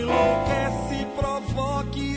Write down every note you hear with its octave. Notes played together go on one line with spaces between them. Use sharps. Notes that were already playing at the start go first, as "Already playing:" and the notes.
B3 C4 D4 E4 F4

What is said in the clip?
enlouquece, provoque,